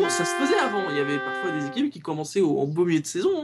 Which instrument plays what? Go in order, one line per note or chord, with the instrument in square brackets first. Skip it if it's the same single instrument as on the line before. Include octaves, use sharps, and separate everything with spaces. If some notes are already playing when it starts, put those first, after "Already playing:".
[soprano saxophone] F4 [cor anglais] G4
[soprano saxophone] C4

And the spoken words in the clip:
course, ça se faisait avant. Il y avait parfois des équipes qui commençaient au, en beau milieu de saison.